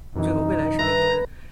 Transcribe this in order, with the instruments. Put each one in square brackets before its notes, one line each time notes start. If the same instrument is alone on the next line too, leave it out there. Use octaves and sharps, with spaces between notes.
[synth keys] F#2 C3 E3 [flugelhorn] D#4
[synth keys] G2 E5 A#6 [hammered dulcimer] B4 [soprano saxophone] A#5